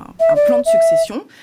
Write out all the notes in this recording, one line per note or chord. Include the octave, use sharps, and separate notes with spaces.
E5
D5
E5